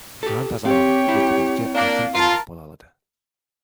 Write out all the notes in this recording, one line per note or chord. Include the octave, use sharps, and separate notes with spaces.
G4 A4
C4 G4 C#5 F5 G5
C4 E4
A#3 D4 F5
F4 A#4 A5